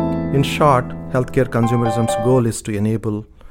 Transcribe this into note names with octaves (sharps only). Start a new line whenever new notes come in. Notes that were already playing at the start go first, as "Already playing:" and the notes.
Already playing: E2 E3 A3 C4 E4 E5 A5
G5 C6
D5 G5
D5 G5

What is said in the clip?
In short, healthcare consumerism's goal is to enable